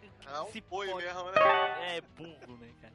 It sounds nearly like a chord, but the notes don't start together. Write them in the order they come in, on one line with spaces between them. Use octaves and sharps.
D#5 C#5 G4 A5 F#5